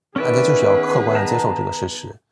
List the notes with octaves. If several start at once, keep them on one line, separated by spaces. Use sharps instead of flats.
D#3 B3 C#4 G#4 B4 D5 E5
A5 A#5